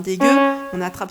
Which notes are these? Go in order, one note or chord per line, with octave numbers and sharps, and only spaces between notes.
C#4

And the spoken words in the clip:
dégueu, on attrape